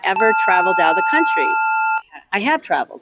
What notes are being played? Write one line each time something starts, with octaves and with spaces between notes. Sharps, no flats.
A5 F6